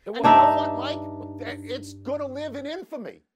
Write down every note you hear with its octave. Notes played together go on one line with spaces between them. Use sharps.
G2 D4 D#4 E5